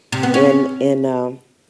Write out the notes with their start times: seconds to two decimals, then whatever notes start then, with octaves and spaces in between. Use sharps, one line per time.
0.12 C3
0.23 B3
0.34 C#4